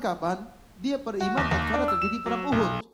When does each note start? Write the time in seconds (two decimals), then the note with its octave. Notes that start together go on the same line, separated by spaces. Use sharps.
1.21 F#4
1.38 D#2
1.51 D#2
1.74 D4
1.88 E6
2.02 E7
2.26 F#3
2.52 B1